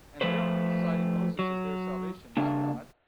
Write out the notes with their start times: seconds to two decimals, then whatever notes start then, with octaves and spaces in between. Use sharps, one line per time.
0.21 F3 A3 B4 C5
1.39 F#3
2.37 C#3 A#3 D4